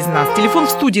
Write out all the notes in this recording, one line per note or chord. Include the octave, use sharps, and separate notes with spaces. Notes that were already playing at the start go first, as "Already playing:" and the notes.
Already playing: F3
G#4
A#4
G#4
G#4